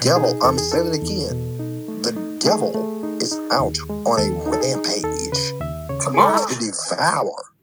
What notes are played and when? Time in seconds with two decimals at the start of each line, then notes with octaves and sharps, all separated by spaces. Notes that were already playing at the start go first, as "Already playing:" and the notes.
Already playing: B2
0.16 D#4 G#4
0.44 E2 A4
0.58 G#4
0.72 D#4 A4
1.02 E2
1.31 B2
1.60 D#4
1.88 A3
2.16 D#4
2.45 A3 G#4
2.74 A3
3.03 D#4
3.32 D#4
3.60 D#2
3.90 G#3
4.17 D#2 A4
4.46 D#4
4.53 A4
4.60 G#4
4.75 D#4
5.03 D#2 A4
5.32 C#3 B4
5.60 D#2 E5
5.89 C#3 C#5
6.14 G#4
6.18 G#3 A4